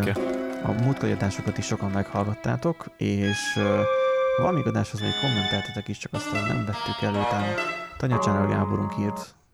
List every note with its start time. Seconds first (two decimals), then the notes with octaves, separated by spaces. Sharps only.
0.16 F#3 C4 E4 F#4 D#5
3.25 G#5 G#6
3.62 C5 D6
5.00 G#3 F#5 A6
6.14 D4
6.35 E5
6.73 A#3
7.14 A#2
7.39 F3
7.58 E5
8.11 F#3 G#3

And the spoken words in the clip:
hogy a múltkori adásokat is sokan meghallgattátok, és uh, valami adáshoz még kommenteltetek is, csak aztán nem vettük elő, után Tanya Channel Gáborunk írt,